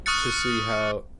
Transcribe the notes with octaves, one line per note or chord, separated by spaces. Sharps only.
C#6 D#6 F6 F#6 A6 C#7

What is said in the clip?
to see how